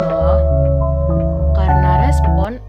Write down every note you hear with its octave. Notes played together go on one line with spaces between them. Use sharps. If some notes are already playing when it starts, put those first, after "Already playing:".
Already playing: E3 C#5 E5
D2
C#3
D2
E3
D2
C#3 F#5 A5
D2
E3